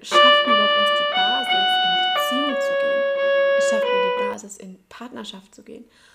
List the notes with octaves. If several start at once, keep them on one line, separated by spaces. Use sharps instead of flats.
D5
D5
F#5
F#5
D5
C#5
C#5
B4